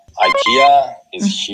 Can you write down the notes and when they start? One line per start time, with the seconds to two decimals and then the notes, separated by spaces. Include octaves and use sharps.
0.23 C6
0.35 C#5
0.46 C6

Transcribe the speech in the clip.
IKEA is mm-hmm.